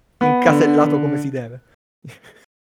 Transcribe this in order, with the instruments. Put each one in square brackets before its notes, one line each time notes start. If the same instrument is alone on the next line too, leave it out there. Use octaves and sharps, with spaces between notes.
[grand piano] B3
D3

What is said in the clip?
incasellato come si deve.